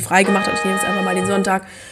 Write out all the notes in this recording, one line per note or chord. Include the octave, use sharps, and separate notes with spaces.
A#4 D#5 G#5